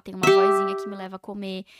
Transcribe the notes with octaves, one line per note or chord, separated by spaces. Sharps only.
G4 E5